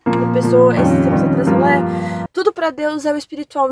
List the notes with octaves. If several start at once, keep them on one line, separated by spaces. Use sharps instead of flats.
A#2 F3 A#3
A#2 F3 A#3
F2 D#3 G3 C#4 F4
F2 D#3 G3 C#4 F4
G2 F3 A#3 F4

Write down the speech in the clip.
uma pessoa, esses tempos atrás, falou: é, tudo para Deus é o espiritual.